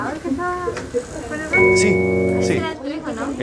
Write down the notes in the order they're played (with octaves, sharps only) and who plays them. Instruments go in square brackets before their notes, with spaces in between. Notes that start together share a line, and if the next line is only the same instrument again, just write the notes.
[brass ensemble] F#2 A#2 [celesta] F#4 C#7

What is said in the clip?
sí, sí. ¿Era el 3 o no?